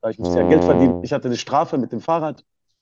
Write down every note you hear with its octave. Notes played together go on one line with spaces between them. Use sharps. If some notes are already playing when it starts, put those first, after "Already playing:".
F2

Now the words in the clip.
Ich musste ja Geld verdienen. Ich hatte eine Strafe mit dem Fahrrad.